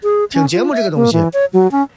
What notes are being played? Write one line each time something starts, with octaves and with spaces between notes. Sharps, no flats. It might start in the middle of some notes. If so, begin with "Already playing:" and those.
G#4
C#4
F4
E5
A#3
E3
C#5
F#3
C#4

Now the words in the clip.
听节目这个东西，